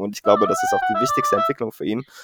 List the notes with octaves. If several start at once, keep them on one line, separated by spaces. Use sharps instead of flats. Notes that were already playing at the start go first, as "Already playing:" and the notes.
E5
D5
E5
F#5
G5
F#5
E5
D5
D5
E5